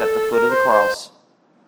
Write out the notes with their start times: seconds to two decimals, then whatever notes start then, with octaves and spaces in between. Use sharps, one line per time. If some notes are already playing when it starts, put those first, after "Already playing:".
Already playing: A4
0.32 A#4
0.50 C5
0.70 C5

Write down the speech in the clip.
At the foot of the cross.